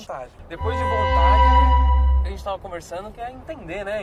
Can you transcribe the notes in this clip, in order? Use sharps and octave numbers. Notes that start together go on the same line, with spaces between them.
E2 C4 B5
C2